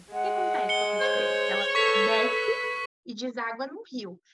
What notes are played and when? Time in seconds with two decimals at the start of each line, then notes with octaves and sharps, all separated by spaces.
0.13 G#3 F#5
0.69 C#7 G7
1.00 C5 C#5
1.75 A4 B4 C#6 B6